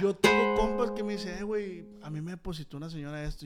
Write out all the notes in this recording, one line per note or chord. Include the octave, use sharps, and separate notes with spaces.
G#3 C5 F#5 B5